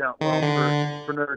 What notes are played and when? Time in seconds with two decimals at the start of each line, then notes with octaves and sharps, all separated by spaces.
0.21 D#3
0.32 D#3
0.42 D3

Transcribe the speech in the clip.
out well for for Notre